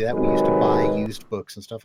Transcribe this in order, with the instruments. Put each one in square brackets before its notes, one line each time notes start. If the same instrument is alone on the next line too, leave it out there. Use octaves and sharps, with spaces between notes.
[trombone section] C3 D#3 F#3 G#3 B4